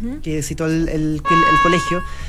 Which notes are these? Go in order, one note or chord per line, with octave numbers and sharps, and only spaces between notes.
C#5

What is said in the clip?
que citó el, el, colegio